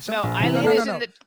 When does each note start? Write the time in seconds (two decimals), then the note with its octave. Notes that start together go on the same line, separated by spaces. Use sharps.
0.23 A#1
0.40 C3 E3
0.64 A3 A5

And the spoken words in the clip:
Some- no, Eileen no, no, is no, in the.